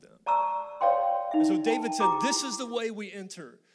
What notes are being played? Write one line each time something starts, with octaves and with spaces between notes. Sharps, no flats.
D5 A5 A#5 C#6 E6
C#5 D5 F5 G5 C6
D#4 E5
G5 A5
E4 F#4 G4 A#5 D6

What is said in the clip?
them. And so David said, This is the way we enter.